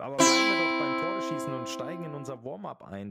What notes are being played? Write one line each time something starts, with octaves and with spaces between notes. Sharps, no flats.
C4 E4